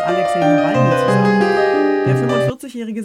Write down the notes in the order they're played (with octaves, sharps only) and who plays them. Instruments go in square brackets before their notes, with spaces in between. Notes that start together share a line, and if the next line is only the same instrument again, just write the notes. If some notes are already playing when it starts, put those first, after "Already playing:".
Already playing: [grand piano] D#5 F5
[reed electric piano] F4 [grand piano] D5
[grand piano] D5
[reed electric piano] D4 [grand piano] G5
[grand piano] D#5
[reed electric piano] C3 [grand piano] C5
[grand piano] B4
[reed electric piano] G3 [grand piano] G#4
[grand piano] G#4
[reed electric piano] F4 [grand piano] G4
[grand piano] D#5
[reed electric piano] D4
C3
[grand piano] D5